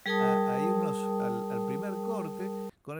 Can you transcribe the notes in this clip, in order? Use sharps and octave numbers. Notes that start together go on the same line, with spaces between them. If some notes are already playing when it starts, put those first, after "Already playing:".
G3 G#4 A#4 G5 A5 D#6